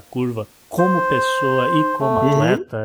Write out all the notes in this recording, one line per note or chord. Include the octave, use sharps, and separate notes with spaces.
C5
A3